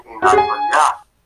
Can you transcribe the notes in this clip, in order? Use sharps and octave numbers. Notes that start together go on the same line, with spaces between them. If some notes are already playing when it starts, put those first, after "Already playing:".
F#4
F#5
G#4
G#5